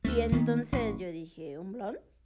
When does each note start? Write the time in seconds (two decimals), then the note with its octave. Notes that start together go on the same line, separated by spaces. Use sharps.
0.05 D2 A3
0.32 D#3 A#3 B3
0.73 A1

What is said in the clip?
Y entonces yo dije, ¿un blond?